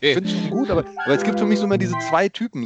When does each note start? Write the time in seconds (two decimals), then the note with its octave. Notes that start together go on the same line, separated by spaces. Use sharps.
0.24 F3 G#3 D4
0.51 G#3 G4
0.96 F#5 G5 A5 F6 F#6 G#6
1.13 G#3 F4 G4 B4 F5
1.72 A#2 E3
1.92 E4 G5 C6 B6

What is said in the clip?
Ich finde schon gut, aber, aber es gibt für mich so immer diese zwei Typen.